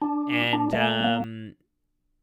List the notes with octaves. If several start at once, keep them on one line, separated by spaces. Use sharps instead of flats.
D4
D4
A3
A#3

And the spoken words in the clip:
And um,